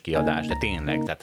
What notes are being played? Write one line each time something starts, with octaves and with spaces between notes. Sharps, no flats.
C#3 A#3 D#4 G#5
C#2 A#5
C#3 A#3 D#4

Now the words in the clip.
kiadás, de tényleg, tehát